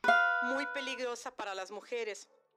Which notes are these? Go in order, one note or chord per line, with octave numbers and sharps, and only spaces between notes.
B4 F5